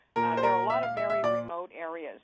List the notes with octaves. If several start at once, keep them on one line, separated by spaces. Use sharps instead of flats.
A#2 A#4
C5
A#4
E5
F5
E5
E5
A#2 D5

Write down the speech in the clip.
Uh, there are a lot of very remote areas.